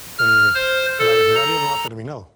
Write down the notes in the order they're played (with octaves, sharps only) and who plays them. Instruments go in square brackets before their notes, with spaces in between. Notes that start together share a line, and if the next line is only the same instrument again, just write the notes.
[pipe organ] F6
C5
A4
A#5